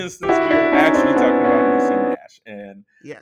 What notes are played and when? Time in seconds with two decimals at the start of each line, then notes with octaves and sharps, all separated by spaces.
0.23 G4
0.29 E4 F#4
0.51 D4 E4
0.72 C#4 D#4
0.94 C4 D4
1.16 B3 C#4
1.44 B3 C#4